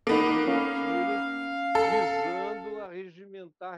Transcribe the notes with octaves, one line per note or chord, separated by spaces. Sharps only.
A#3 B3 D#4 A4
C#4 F5
A4